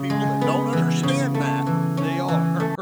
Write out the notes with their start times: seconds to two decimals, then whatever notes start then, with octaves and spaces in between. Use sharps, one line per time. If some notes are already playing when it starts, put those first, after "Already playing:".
Already playing: C#3
0.10 G#3
0.41 B3
0.73 E3
1.03 C#3
1.34 A3
1.66 E3
1.97 C#4
2.28 E3
2.60 A3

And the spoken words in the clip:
people that don't understand that They are.